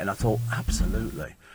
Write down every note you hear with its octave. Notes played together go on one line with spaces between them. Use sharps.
A#2
A3
G3
A3
G3
F3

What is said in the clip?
And I thought, absolutely.